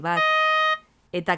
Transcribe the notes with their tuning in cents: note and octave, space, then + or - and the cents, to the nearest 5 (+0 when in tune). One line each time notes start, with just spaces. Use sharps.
D#5 +10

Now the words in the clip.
bat, eta